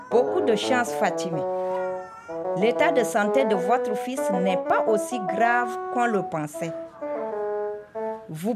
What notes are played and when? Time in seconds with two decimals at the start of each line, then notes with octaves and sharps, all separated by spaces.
0.11 B2
0.15 C#3
0.27 G#2
0.39 G#2
0.62 A2
0.87 D3
1.09 E3
1.33 F#3
2.28 E3
2.44 F#3
2.60 E3
2.75 E3
3.23 G#3
3.39 A3
3.53 B3
4.17 D4
4.33 B3
4.48 C#4
4.65 D4
4.87 E4
5.12 F#4
5.27 E4
5.43 F#4
6.54 E4
7.01 D4
7.16 A3
7.32 G#3
7.95 A3